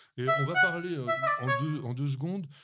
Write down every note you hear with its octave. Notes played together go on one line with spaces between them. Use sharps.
E5
F#5
E5
E5
D5
C#5